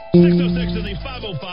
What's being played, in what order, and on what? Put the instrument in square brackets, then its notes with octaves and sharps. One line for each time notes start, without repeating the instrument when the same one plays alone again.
[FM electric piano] F3